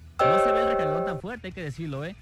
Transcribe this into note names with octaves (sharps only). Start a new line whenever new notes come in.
G4 C5 C#5 D#5 G5 E6